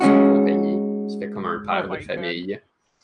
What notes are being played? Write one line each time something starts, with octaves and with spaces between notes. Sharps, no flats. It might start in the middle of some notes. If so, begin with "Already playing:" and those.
G#3 C#4 D#4 F#4